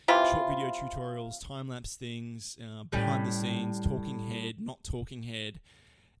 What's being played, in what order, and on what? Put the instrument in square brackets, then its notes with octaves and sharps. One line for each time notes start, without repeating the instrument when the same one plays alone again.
[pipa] C3 E3 F4 B5
[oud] A2 G3 C#4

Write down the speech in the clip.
short video tutorials, time lapse things, uh, behind the scenes, talking head, not talking head.